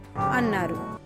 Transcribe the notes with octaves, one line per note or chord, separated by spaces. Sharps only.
G1 F#2 C#3 G4
F#4
A#1 A2 E3 F#4
B2 F#3 A3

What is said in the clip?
అన్నారు.